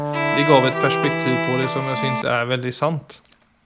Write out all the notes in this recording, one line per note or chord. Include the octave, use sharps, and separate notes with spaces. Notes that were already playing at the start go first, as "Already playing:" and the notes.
Already playing: D3
E4
D3
E3 G4
E4
D4
A3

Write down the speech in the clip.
det gav et perspektiv på det som jeg syns er veldig sant.